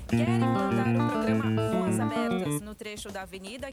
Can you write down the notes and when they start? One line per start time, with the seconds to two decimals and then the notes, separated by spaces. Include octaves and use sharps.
0.13 A#2
0.27 A#2
0.42 C4
0.55 G3
0.71 A#2
0.85 A#2
1.00 D4
1.15 A3
1.28 A2
1.43 A2
1.57 A3
1.73 F#3
1.87 A2
2.02 D4
2.16 A#3
2.31 F#3
2.45 D3